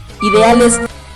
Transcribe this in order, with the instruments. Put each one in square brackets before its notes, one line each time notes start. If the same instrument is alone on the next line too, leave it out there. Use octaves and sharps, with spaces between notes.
[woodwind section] D6
F3
A#3
A#4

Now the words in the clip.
ideal es...